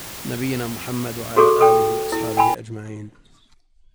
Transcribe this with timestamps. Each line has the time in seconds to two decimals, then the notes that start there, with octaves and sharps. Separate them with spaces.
1.36 F#4 G#4 A4 C#6 D6
1.61 A4 G5
2.12 E4
2.37 G5 G#5 B5